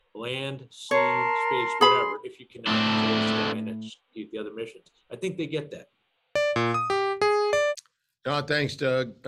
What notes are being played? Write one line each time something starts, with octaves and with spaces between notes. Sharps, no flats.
A#4 C#5 A5 C6
G#4 B5 C6
A2 A3 C4 D4
D5
A#2
D#6
G4
G#4
D5